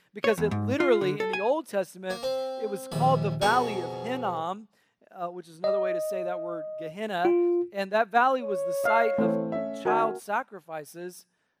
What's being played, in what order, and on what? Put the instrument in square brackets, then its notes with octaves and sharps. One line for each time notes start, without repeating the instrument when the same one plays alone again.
[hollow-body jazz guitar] C#5
E2
G#2
F4
D3
A4
G#5
[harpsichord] A#3
C4
A#1 D#2 B5
F2 B2 G#4 A#4 C#6
[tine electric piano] D#5
F4
[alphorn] C#5
[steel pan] D#5 F5
[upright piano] E3 C4 [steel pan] A3
[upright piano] C#4 E5
[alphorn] D#3 [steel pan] F#4 A#4 G#5